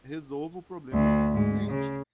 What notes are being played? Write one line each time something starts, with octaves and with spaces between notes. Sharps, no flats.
D2
G#2
C#3